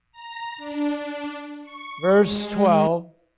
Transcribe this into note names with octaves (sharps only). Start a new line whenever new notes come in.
A#5
D4
C#6
G#3